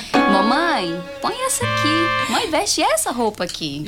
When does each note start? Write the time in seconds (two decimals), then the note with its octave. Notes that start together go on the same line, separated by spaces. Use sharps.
0.14 D#3 B3 C#4
1.62 A2 C5 D5